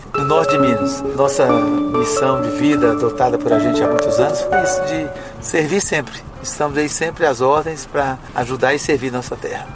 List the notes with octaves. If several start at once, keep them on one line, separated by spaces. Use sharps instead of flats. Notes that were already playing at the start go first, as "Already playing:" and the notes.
G#4 E6
C#5
E6
C#4
C#4
G#4
C#5
D4 D6
D4
A4 D6
C#5 E6
D4
D4
E6
A4 D6
C#5
D4
D4 E5
A4
D5
C#5
F#4 D5
C#5
F#5
C#5